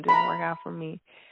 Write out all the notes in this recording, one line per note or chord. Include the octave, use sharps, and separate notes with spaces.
B5
A#5